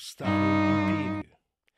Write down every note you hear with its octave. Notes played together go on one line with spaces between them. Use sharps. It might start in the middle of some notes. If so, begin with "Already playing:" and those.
G2 D#4